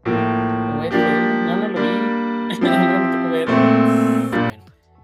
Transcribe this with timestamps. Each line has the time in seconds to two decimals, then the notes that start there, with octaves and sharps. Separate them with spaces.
0.05 A2 F3 A#3
0.91 F3 A#3 D4 G4
1.76 G3 A#3 D4
2.61 F3 C4 E4 G4
3.47 A#2 A3 C4
4.32 A#2 G3 D4 F4